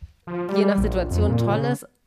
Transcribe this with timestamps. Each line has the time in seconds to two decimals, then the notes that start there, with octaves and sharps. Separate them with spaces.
0.27 F3
0.49 G3
0.78 A#1
1.11 F2
1.29 A#2
1.48 C#3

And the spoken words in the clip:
je nach Situation toll ist